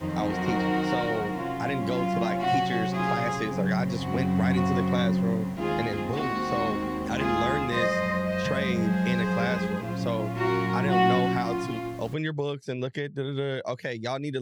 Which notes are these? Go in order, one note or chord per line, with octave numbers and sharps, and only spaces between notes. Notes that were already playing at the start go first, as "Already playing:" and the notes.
Already playing: F2 D#3 F#3 C4 D#4
F#4 A#4
C3 F#3 C#4 F4
F4
F#4
F4 G#4
F#2 C#3 F#3 C4
F#4
F#4
D#2 D#3 G#3 C4 F4 G#4
F#4
F4 G#4
F#2 F3 G#3 C5 D#5
C5 D#5
G#4 C5
A#2 F#3 C#4 F4
F#4 A#4
F#4
F4